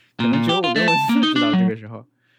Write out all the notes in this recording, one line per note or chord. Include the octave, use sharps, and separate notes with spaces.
A#2
A#2
G4
F4
A3
A5
A#3
D#4
D4
F#3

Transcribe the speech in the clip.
可能只有我跟文森特知道。这个时候，